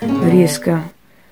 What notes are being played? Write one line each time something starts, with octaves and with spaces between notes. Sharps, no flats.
A#3
C#4
C#3
B3
D3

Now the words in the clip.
резко